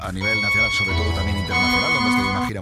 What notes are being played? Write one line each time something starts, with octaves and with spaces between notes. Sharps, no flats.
C#6
E2 B5
B3 C6 C#6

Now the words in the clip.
a nivel nacional, sobre todo también internacional, donde has tenido una gira